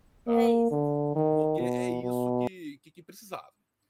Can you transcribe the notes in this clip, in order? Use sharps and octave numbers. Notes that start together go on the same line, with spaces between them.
A#3
D3
D#3
B2
B2